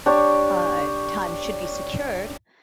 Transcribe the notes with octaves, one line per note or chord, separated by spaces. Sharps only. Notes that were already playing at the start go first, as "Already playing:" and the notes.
D4 G4 C#5